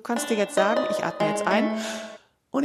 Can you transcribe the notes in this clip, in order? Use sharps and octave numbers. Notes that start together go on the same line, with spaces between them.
D4
D#5
D5
G#3
A3